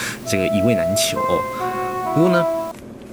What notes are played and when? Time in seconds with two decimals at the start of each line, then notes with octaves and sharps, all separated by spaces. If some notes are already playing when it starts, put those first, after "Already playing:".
0.26 E5
1.16 C5
1.61 F#4
2.06 E4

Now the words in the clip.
这个一位难求哦。不过呢。